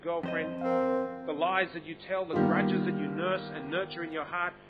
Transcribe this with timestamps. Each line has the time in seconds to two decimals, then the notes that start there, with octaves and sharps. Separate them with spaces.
0.23 F2 C5 D#5
0.61 C4 A#4 F5
2.33 D#3 G3 A#3 B3 F4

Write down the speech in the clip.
girlfriend, the lies that you tell, the grudges that you nurse and nurture in your heart,